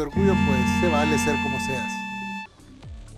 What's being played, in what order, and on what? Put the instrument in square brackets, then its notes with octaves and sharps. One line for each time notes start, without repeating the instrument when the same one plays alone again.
[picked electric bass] F2 D3 F#3 [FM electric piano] G3 [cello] A#3 [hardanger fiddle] A5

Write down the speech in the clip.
orgullo, pues se vale ser como seas.